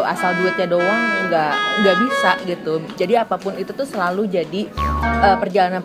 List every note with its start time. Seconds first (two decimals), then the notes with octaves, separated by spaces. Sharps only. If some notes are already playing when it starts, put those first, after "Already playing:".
0.18 E4
0.79 E4
1.51 G#4
2.09 C#5
4.77 D2 C#6
5.03 A#3 G6 C#7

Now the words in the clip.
asal duitnya doang nggak nggak bisa gitu. Jadi apa pun itu tuh selalu jadi uh, perjalanan